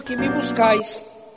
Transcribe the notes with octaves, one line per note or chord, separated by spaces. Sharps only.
G#6
B2 F#3 A#3 D4 G6
D6